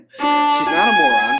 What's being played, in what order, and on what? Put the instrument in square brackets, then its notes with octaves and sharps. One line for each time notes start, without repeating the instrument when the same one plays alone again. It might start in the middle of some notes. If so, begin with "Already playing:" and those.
[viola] D4
G#5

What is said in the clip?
She's not a moron.